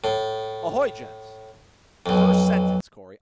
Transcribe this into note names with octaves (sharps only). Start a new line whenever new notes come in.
A2
B1 F2